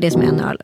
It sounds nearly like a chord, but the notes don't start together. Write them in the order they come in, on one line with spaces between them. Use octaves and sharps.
B2 E2 G2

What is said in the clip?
det som en öl.